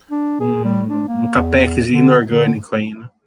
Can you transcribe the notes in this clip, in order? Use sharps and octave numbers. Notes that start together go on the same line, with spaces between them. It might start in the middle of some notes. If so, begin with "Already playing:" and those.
D4
G#4
G3
D4
A#3
E2
D3
D3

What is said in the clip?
um, um capex inorgânico aí, né?